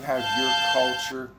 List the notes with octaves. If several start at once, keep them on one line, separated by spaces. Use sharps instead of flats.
F5 A5 G6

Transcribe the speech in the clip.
have your culture